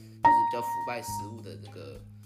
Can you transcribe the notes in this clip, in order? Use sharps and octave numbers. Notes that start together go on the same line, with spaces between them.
A#5